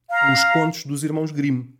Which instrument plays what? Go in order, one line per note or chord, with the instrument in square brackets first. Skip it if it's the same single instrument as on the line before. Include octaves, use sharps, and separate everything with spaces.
[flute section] F5 A#5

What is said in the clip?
os contos dos irmãos Grimm.